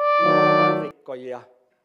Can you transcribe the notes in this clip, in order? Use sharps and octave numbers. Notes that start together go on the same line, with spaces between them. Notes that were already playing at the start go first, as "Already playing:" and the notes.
Already playing: D5
D#3 F#3 A3